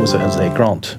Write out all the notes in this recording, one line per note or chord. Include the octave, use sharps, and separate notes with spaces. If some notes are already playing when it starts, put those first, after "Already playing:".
Already playing: D3 C5
G3
E5
D3